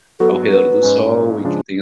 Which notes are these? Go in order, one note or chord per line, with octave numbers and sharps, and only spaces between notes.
F#3 B3 F#4 A4
B4
G#2 G#3 C#4
C#3 F3 G#3 D4